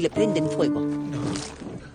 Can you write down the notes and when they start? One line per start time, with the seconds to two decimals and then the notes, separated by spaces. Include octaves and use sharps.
0.16 D3 D#4
0.44 D3
0.60 D4
0.75 D3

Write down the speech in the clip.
le prenden fuego. No.